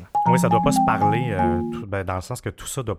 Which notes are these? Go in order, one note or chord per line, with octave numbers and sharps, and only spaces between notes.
G#5
F3 A#5
G#5
G#3 C4
G5
D#3 G#5
A#3 F4 G#5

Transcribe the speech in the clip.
Là. Oui, ça doit pas se parler euh, ben, dans le sens que tout ça doit